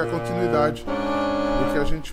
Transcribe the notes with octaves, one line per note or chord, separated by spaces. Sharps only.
A#2
G#2 C#4 D4